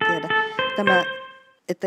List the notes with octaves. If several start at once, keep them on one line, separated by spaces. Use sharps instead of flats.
A4
A4
C5
C5